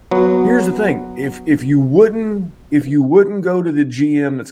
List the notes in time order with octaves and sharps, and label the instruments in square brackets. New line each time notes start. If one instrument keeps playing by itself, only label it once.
[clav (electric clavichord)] F#3 B3 F#4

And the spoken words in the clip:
here's the thing: if if you wouldn't if you wouldn't go to the GM that's